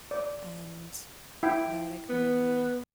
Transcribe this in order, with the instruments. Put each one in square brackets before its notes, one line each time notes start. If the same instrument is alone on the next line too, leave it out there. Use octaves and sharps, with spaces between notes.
[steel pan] D5
E4 G5
[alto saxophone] B3